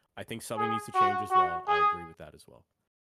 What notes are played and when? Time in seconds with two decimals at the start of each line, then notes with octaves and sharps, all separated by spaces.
0.57 G#4
0.94 F#4
1.31 F#4
1.67 G#4